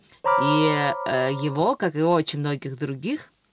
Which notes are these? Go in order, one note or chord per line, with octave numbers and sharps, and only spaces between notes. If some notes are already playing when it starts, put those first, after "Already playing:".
C5 C#5 A#5 B5 D6 F6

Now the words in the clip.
И э, его, как и очень многих других